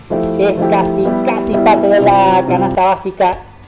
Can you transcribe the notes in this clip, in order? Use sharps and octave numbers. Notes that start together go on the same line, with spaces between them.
F3 A3 E4 G4
F3 A3 E4 G4
G3 B3 E4 G4
G3 B3 E4 G4
C3 G3 C4 F4
C3 G3 C4 F4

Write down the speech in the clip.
es casi, casi parte de la canasta básica